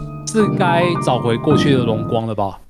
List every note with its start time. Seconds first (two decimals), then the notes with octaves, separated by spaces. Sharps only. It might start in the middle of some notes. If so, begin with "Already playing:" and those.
Already playing: D#2 D3 A3 D#6
0.40 F1 F2 D3 G3 A#3 D6
0.67 A#5
0.81 C6
0.95 D6
1.50 A1 G2 D3 F3 C4 D#6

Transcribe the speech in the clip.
是该找回过去的荣光了吧？